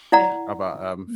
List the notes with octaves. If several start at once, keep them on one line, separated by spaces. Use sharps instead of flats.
E4 D5 F#5 A#5